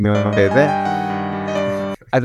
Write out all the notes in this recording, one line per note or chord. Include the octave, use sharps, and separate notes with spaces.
G2 D5
D#5
G3
G#5
G2
G5
D#3 F#5
G2
G3
D#5
G2 D5
G3